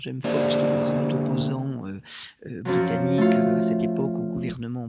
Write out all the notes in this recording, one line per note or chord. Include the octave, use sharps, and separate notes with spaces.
D3 A#3 G4 C5 D5
F#2 F3 F#3
A3 F4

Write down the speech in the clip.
James Fox, qui est le grand opposant euh, euh, britannique à cette époque au gouvernement